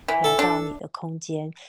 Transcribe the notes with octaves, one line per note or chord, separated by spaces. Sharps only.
E3
A4
D4